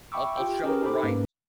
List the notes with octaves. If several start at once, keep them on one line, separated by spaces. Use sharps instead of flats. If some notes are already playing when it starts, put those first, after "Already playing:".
E5 G5 B5 C#6 D6 E6
F4 G4 G5
C#4 G4 G#4 A#4 B4
D#4 G4 A4 C5 B5 D6
G#2 A#3 C#4 B4